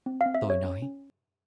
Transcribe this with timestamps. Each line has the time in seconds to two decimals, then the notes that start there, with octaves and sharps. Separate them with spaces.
0.06 C4
0.21 F5
0.26 C4
0.35 E5
0.44 G#4
0.50 C#5
0.64 C#4
0.82 C#4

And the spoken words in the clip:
Tôi nói.